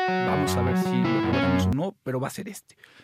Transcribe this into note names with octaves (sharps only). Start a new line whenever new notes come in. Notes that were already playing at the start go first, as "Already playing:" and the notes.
Already playing: F#4
F#3
F#2
F#2
F#3
F#3
C#3 E4
F#2
C#4
F#2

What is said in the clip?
Vamos a ver si lo logramos o no, pero va a ser este.